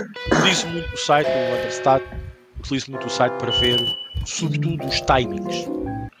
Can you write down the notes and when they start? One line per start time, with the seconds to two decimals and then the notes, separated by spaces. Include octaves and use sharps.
0.16 B4
1.24 F#4 C5 D#5 E5 G#5
2.93 C3 E3 F4
3.50 F#7
4.39 D3 E3 G#3
4.79 F4 B4 C#5 D#5 E5 G5
5.23 G3 A#3 E4 F4 G#4
5.44 E3 A#3 F4 G4 B4 C5
5.66 C#4 D#4 F#4 B4
5.84 B1 A2 G5 G#6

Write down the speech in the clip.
utilizo muito o site do Understat, utilizo muito o site para ver, sobretudo, os timings.